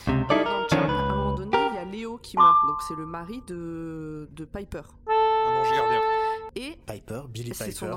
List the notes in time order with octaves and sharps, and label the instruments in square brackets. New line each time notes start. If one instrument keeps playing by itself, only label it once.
[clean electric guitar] C#2 C3
D#4 E4 A4 D5
A#4
D3 D#3 F3 C#4 D4
C#2 B4
G4 A#4
[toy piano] A5 C6 D6
[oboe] A4